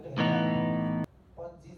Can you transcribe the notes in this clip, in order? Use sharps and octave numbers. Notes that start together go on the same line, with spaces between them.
A2 E3 B3 D#4